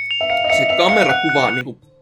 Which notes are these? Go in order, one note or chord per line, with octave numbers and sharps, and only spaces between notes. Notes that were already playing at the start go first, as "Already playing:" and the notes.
Already playing: C#7
F7
E5
F5 C#7
D#5
E5 C#7
E5 F7
F5 C#7
F#5 F#6
F#6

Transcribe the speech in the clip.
se kamerakuva niin kuin